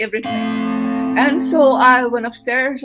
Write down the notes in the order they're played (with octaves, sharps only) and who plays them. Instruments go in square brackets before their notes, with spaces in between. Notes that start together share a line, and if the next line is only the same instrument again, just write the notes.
[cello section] A2 [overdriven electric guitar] C4 F5